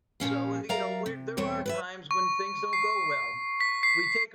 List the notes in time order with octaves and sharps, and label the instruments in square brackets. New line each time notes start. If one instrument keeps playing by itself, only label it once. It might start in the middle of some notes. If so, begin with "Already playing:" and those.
[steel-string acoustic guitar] A#2 F3 C#4 F5
F#3 A#4 D5 E5 F5 A#5
C3
E2 B2 G3 C4 C#5
B4 D5 E5
[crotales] C#6
C7
B6
C7